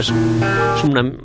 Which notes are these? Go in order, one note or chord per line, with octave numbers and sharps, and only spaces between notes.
A#2 D#3 E4 F#6
G3
A#4 G#5 D6